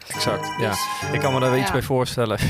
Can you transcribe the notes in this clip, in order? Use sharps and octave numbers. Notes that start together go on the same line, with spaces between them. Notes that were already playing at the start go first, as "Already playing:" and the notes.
G#2 D#3 G#3 G5 B5
G5 B5
G#5 C6
G2 D3 G3 F5 G#5
G5 B5
F5 G#5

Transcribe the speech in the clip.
Exact. Ja. Dus Ik kan me daar wel iets bij voorstellen.